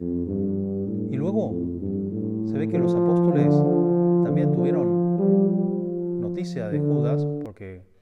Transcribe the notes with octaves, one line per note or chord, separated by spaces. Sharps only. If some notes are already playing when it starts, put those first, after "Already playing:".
Already playing: F2
G2
A2
F2
G2
A2
F3
D3
F3
D3
F3
G3
F3
D3